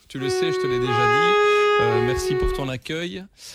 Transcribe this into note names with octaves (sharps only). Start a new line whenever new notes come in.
F#4
G#4
F#4
F#4